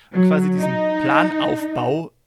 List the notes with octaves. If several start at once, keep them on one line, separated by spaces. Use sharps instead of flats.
F#3
D#4